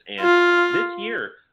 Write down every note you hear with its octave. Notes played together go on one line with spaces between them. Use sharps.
F4